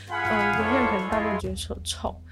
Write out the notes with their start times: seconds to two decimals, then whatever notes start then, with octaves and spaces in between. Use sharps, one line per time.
0.10 F4 G#4 F5 F#5 G#5 B5
0.59 D4 E4 F4 A4 C5 C#5
1.06 G#3 E4 F4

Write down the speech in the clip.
呃，有些人可能大部分觉得说臭，